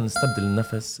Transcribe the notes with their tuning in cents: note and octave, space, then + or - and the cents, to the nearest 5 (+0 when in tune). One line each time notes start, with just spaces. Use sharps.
F5 -15